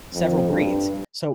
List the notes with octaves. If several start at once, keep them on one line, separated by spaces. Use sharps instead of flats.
F2
G2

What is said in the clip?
several breeds. So